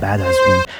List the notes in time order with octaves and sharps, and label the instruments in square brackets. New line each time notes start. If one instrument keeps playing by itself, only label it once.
[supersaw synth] C5